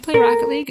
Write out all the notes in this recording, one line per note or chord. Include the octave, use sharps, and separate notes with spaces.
A#4